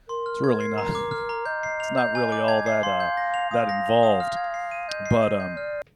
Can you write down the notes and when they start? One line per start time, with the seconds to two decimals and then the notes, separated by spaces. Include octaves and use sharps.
0.09 A#4 C6
0.26 F6
0.44 G#6
0.60 C7
0.78 A#5
0.95 D6
1.11 F6
1.29 A#5
1.45 D#5 G6
1.63 C7
1.80 F7
1.98 G6
2.15 G#5
2.32 D6
2.48 G#6
2.66 C7
2.83 F5 C6
3.00 G6
3.17 A#6
3.34 F7
3.51 F5 D#6
3.69 A#6
3.86 F7
4.03 D#6
4.20 F6
4.37 G#6
4.54 C7
4.71 D#7
4.88 D#5 G6
5.06 C7
5.22 D#7
5.40 G6
5.56 D5 F6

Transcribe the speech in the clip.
it's really not it's not really all that uh that involved. But um